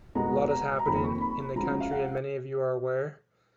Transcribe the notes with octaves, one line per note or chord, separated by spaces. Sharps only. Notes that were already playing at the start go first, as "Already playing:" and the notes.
B2 G#3 B3 F#4 A#5
A#5
A#5
F2 D#3 A#3 B5
C#6
B5
F3 G#3 C#4 F#4 A#5
F5
F#5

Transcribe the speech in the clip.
a lot is happening in the country, and many of you are aware.